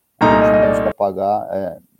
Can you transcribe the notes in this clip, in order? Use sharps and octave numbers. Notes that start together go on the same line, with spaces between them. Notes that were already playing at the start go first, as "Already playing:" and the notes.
C2 A#2 A3 D#4 A#5
D#5
D#5
D5